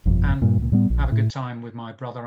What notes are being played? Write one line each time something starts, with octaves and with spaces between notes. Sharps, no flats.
G1 F2 B2
G2 A#2
C#2 A#2
A2 G3 B3
A#1
A2